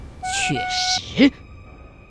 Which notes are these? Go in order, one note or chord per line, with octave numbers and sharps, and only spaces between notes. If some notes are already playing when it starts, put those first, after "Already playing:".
F#5
G5
F#5
F#5